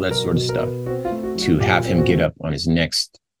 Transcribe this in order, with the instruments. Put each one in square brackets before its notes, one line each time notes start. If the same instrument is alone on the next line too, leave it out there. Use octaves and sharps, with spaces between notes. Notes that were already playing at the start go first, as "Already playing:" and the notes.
Already playing: [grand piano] F#3
B2 A#4
B2
A#4
B3
C4 F#4
F4
A3
F#4
F#3
F#4
A#2 G4
C4
F#4
A3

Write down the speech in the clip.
that sort of stuff. To have him get up on his next